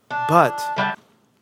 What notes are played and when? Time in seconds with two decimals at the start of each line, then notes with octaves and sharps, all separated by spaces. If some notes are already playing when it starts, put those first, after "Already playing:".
0.11 D4
0.76 D3 G3 F5 A5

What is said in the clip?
But